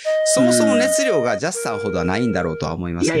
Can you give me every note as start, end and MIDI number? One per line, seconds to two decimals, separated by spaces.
0.05 1.37 75
1.54 2.71 70